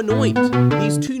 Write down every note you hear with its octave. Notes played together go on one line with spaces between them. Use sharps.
A2
B3
B2
D3